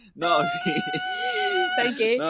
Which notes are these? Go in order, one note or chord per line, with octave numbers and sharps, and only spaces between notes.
F5
F#5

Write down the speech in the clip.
No, sí. ¿Saben qué?